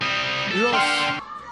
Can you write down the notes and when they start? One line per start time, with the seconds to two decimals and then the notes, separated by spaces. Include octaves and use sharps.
0.01 G3 C4 D#6
0.51 A4
0.73 D4 F#5 G5 C6 F6